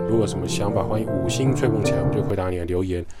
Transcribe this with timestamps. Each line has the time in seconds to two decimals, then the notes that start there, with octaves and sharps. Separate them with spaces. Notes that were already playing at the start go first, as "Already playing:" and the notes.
Already playing: F3 A4 C5
0.12 C2
0.31 C2
0.50 F3
0.69 A#2 A#4 D5
0.88 A#2
1.07 C2 C5 E5
1.27 A#2
1.46 D2
1.65 D2
1.83 C3 A#4 D5
2.04 D2